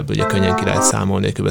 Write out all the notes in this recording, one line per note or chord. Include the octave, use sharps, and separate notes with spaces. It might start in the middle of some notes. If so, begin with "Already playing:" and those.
A3 C5 E5
F#4
C4 D#4
G4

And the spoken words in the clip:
ebből ugye könnyen ki lehet számolni, kb.